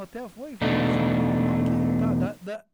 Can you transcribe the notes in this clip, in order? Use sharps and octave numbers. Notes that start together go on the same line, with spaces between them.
E2 B2 A3 D4 D#4